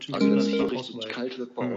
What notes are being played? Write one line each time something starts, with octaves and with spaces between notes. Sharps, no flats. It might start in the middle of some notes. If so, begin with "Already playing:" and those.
G#3 C#4 A#4
A#4